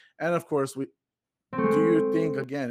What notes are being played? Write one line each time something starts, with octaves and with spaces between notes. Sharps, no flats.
C4
A3
G#3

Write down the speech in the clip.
And of course, we do you think again?